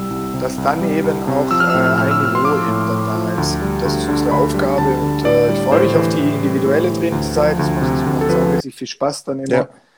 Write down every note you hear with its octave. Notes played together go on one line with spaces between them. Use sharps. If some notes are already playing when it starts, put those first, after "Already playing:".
Already playing: C2 G3 E6
C2
C3
C2
G3
C2
C3
F3 E6
F6
A2 E6
A2 F6
E6
F3 F6
C6
F3 D6
A2
A2
F3
D2
G3
D2
D3
D2 B5
G3
D2 A5
D3
A2 D5
G3
A2 C5
E3
A2
G3
A2
E3
D2
F3
D2
C3
D2
A4
F3 B4